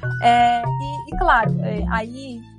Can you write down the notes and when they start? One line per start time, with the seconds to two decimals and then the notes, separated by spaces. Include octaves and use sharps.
0.03 B2 F#6
0.64 C3 A#5
1.12 D1 F#5
1.43 C#3 F3
1.78 C2